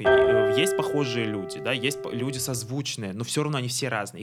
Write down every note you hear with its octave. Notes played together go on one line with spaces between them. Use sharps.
G4 E5 G6